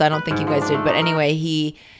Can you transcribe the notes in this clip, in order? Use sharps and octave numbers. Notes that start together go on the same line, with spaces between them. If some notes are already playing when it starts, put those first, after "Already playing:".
B4
G#2
F3
D4
A3
D#4
A#4